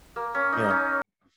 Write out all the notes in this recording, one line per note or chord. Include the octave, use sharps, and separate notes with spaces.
A#3
C#4
D#4
D#4
C#4